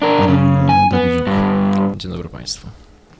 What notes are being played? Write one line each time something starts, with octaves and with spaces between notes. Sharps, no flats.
D4 A#4
C#3
G#5
B3
G2 B3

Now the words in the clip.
Adam e, Dawidziuk. Dzień dobry Państwu.